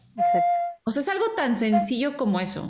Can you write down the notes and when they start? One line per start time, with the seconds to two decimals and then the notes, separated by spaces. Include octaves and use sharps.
0.19 F5
1.72 F5